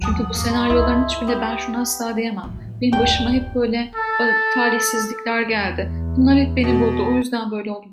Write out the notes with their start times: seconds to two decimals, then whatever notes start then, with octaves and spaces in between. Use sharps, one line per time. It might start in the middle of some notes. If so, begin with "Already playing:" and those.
0.02 D#2 F3 G3 F#5 A5 D#6
0.34 G2 A#3
0.49 F4 A4 D#5
0.70 C#2 E4
1.27 B3 G4
2.43 A2 F#3
2.93 D1 F#2 G5
3.95 A4
5.48 E2
6.64 B2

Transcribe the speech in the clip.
Çünkü bu senaryoların hiçbirinde ben şunu asla diyemem. Benim başıma hep böyle talihsizlikler geldi. Bunlar hep beni buldu. O yüzden böyle oldu.